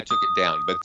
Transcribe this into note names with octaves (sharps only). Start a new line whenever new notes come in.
D#6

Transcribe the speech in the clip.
took it down. But